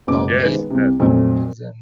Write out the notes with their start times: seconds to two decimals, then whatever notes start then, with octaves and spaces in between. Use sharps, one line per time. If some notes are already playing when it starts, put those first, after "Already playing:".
0.07 F#1 B2 C#4 D6
0.42 D#3 G#3 B3
0.70 C2 C3
1.00 F2 A#2 F#3 A3 C4